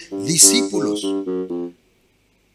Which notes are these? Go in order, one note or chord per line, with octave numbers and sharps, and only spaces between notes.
G2
G2
G#2
G2
F#2
F2